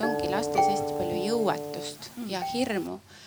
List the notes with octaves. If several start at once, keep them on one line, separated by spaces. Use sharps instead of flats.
D3 D#4
G#4 G5
G5